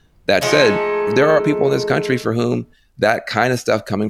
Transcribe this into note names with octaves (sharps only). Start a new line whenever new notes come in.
F3 G#3 A3 D#4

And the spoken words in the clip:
That said, there are people in this country for whom that kind of stuff coming